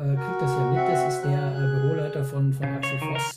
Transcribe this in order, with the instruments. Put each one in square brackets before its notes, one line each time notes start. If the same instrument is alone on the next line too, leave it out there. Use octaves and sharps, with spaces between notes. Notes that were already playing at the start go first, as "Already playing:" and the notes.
[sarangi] F#4 [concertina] A#4
[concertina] C4 E5 F#5
[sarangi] F#3 [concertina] F#6
[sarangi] G#4
[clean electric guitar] C#3
C#5
D#3
A#4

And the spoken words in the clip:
äh, kriegt das ja mit. Das ist der äh, Büroleiter von, von Axel Voss,